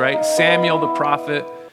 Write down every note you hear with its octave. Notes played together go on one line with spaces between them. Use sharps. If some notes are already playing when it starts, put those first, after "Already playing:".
Already playing: A#3 D#5 F5
D#4
B3
E4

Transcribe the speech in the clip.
right? Samuel the prophet